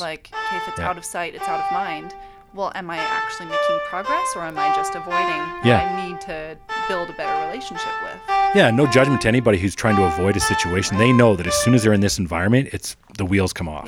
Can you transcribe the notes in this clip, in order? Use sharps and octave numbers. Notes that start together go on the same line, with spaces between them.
A4
G4
A4
D5
C5
G4
F4
G4
A4
G4
A4
G4
F4
G4
A4
C5
D5